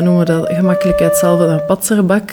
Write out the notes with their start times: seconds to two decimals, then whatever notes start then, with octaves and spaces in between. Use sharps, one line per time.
0.01 E5
0.06 D#5
0.25 E5
0.43 D#5
0.63 D5